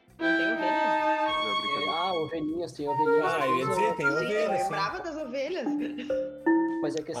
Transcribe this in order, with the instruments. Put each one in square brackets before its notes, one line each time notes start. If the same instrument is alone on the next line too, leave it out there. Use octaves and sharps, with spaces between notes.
[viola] E4 G5
D#4 A5
C#6
[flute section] A#5
A#4
F#4
C6
A4
A#5
F6
D#5
D#5
G5
D6
[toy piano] D4
C5
E4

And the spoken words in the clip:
Não tem ovelha? É, é, ah, ovelhinhas, tem ovelhinhas. Ah, eu ia dizer, tem ovelhas. Sim, eu lembrava das ovelhas. Mas é que assim.